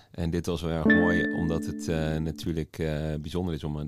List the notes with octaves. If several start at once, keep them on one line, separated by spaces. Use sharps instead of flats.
A3 D4 A6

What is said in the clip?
En dit was wel erg mooi, omdat het eh, natuurlijk eh, bijzonder is om een